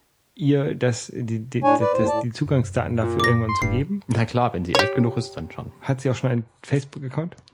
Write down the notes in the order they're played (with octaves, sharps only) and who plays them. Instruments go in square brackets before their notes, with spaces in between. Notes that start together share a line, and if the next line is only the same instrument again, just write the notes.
[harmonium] A2 D4 C#5 G#5
B4 D5
D#2 A2 C5
A2 D5 A5
[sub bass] F#2
F#2
[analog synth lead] A#2
[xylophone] D6 A#6
[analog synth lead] C6
[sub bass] D#1 [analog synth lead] G2 [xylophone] C7
[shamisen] G4 C#5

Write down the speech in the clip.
ihr das, die, die, das, die Zugangsdaten dafür irgendwann zu geben? Na klar, wenn sie alt genug ist, dann schon. Hat sie auch schon einen Facebook-Account?